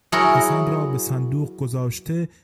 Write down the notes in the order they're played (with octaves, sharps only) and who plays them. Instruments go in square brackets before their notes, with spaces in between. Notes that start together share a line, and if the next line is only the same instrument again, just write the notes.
[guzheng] F#3 E4 G#4 A#4 C#5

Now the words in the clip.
حسن را به صندوق گذاشته